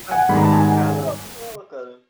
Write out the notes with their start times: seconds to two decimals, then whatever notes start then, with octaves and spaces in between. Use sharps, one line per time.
0.11 F#5 G#5
0.29 G#2 D#3 G3 B3 B5
0.37 A#5
0.45 A5
0.52 G#5 A#5
0.64 F#5 G#5